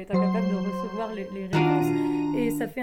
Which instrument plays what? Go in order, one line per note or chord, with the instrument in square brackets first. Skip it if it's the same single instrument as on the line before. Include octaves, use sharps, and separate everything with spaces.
[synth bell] F#3 C5 C6
[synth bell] D#3 A#5 D#7 [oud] D4 F4 F#4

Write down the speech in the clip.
est incapable de recevoir les, les réponses. Et ça fait